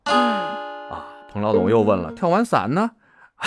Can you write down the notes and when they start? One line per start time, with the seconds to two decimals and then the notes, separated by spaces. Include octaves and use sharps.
0.06 D4 F4 G#4
1.54 A#3